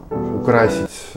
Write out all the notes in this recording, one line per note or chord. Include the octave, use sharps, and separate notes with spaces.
E2 B2 G3 A4
A4
C#3 E3 G3 B4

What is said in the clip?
украсить